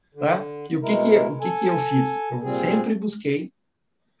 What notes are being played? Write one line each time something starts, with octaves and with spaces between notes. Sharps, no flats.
D3
B2 G#3 E4 A#4
A4 G#5
A#2 G3 C4 G#4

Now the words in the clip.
tá? E o que que, o que que eu fiz? Eu sempre busquei